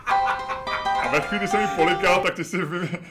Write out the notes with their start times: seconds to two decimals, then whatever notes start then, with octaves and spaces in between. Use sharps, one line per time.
0.10 C5 G5 B5
0.39 C5
0.67 D#5 B5 D6
0.85 G5 B5
0.95 C5
1.04 F5 G#5
1.22 D5 F5
1.51 G4
1.79 G4
2.07 G4